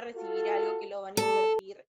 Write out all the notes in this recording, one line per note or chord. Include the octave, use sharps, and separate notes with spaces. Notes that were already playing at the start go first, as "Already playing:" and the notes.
F4 F#4 A4
G3 A4